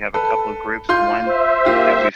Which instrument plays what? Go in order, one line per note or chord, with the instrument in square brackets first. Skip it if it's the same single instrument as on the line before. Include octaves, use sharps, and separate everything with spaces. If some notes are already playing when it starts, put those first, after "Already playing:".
[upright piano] A4 B4
F4 C6 G6
[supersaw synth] C5 E5
[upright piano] A#3 F4 G4